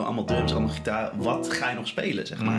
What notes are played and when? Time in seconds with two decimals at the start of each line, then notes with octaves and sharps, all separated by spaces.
0.28 D#2 D#3 F#3 A3 D#5
1.18 B2 F#3 B3 E4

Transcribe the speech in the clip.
Allemaal drums, allemaal gitaar. Wat ga je nog spelen, zeg maar?